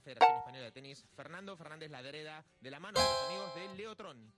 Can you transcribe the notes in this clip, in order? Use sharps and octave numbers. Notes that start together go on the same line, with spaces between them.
A#4 F#5 A5
C5 E5 G5 G#5